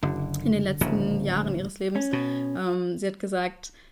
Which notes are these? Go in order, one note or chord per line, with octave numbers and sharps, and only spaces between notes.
F#1 D3
D1 A#1 C#3
C#4
B2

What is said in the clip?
in den letzten Jahren ihres Lebens. Ähm, sie hat gesagt,